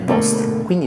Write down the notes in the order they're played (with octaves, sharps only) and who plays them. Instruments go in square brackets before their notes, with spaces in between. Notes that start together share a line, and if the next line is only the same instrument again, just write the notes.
[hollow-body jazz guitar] B2 D3 A3 A#3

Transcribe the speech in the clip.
vostro, quindi